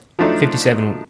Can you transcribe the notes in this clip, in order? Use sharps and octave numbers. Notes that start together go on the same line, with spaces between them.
F3 F#3 A3 D4 D#4